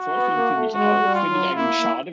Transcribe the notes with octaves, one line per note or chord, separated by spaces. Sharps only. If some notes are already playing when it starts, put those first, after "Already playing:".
Already playing: F#4
B3
A#3
A3
G#3 F#4
G3
F4
F#3
A#3 E4
A#3